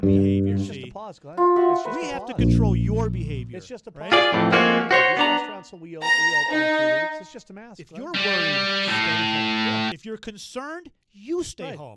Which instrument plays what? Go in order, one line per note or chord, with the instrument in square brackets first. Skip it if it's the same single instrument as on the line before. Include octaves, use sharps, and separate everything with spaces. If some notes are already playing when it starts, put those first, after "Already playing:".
[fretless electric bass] G2
[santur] F4
F#4 E5 F#5
B4
[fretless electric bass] A#1
[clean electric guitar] F4 G#4 D5
F2 A2 E3
F3 G#3 A#3 C4 C#4 F#4
F#4 C5 C#5
B3 D4 A#5
[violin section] A#5
D#4
[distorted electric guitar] G3
A2